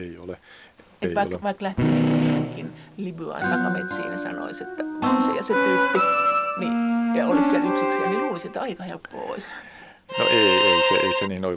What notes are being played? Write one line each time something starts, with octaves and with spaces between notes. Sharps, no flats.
B2 D#3
F#3 B3 F4 F#5 F#6 G6
F#3
D4 F4
F#4
D#4
B3 C4 A5 C#6 E6
C#4 B4
D5 E6
A#3
C#4 D4
G4 C5
C5 A#5